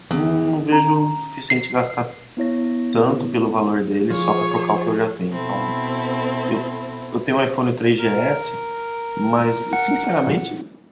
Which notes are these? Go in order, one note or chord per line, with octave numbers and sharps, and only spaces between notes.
E2
C#4 A#5
C7
B3 E4 C#5 A#6
F3 G#4 C#5
B2 C4 E4 A4
A#4
F#5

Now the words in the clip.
não vejo o suficiente gastar tanto pelo valor dele só para trocar o que eu já tenho. Então, eu, eu tenho um iPhone 3GS, mas sinceramente